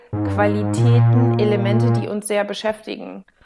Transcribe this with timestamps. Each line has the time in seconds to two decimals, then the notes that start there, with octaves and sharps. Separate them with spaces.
0.13 G#2
0.26 G2
0.40 G#2
0.77 A#2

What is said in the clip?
Qualitäten, Elemente, die uns sehr beschäftigen.